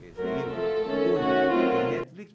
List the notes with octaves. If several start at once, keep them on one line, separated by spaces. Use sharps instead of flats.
F#3 A3 C4 A#4
F3 A3 C4 A4
D#3 A3 C#4
D#3 A3 C#4 F#4
D#3 F#3 A3 C4 F4